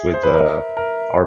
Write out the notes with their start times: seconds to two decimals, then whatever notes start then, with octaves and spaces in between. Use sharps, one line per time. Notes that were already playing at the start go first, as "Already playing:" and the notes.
Already playing: G#4 E5
0.14 C5
0.23 B4
0.34 A#4 E5
0.77 A#4